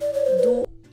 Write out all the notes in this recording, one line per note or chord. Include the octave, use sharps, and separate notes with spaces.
D5
C#5
C5
B4